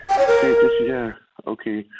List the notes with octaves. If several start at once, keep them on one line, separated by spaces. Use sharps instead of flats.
G5
C#5
A#4